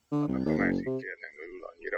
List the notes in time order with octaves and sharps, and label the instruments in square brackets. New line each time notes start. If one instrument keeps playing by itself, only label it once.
[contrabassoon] D3
C2
D#2
F#1
C3